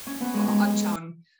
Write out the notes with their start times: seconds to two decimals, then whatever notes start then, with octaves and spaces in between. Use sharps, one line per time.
0.07 C#4
0.21 B3
0.34 G#3
0.48 G#3